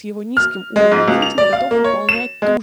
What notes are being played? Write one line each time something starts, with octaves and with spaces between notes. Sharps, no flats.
F6
G#3
G#2
C#2
F7
D5
F5
A#3
C#5
E7
G#3